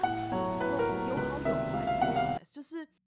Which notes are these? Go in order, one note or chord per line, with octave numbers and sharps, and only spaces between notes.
A2 F#5
F#3 A3 C#5
A2 B4
A#4
F#3 A3
C#2 B4
C3 D#3 G3 A#3 E5
C#2 F5
F5
C3 D#3 G3 A#3 F#5
F5